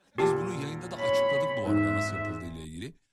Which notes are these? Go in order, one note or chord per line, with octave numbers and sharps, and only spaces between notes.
E1 A#2 G4 A5
C#5 B5
G#2 E5